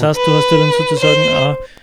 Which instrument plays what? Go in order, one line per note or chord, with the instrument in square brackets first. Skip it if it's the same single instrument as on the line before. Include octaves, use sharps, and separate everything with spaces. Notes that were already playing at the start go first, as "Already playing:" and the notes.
[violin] B4
C5